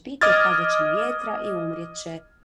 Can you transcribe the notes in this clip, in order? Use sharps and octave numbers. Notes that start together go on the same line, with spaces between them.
D#5 D6 D#6 F6 G#6 A6